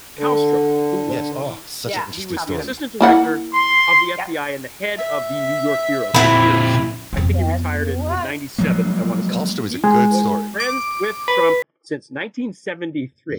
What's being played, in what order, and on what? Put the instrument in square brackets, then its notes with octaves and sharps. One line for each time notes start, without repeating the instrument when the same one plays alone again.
[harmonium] D3
[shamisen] A#3 E4 F#5
[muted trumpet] C6
[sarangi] E5
[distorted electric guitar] A#2 C4 [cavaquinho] E4 B5
[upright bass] F2 B3
[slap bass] F3 F#3 G#3 A#3
[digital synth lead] G#3
D6
B4